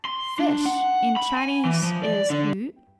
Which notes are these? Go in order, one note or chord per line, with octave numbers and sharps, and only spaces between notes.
C6
D4
F#5
B5
G#5
E3
F3
D5
D3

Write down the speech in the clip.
Fish in Chinese is 鱼